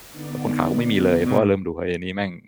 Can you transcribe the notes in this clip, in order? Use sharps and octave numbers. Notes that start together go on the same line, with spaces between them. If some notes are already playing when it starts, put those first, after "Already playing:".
D3 B3 D#4 D5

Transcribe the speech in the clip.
คนขาวก็ไม่มีเลยเพราะว่าเริ่มดูเฮ้ยอันนี้แม่ง